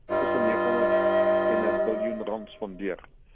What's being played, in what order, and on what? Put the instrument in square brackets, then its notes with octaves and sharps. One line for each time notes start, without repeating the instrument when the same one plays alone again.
[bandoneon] G2 G3 F4 [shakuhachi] D#5